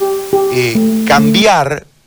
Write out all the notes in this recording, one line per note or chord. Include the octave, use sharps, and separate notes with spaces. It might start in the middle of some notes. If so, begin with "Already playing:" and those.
Already playing: G4
G4
A3
A3